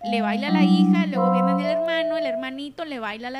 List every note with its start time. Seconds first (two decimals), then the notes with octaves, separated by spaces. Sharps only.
0.01 G#3 F5
0.48 F#3 G3 D4 E4
1.14 F#3 C5 F5 B5 C6 E6
1.63 E5